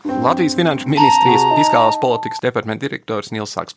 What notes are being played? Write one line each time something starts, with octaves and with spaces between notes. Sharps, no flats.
G2 C4
A5 A#5
C3 F#4 G#4
D#4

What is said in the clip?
Latvijas Finanšu ministrijas fiskālās politikas departamenta direktors Nils Sāks.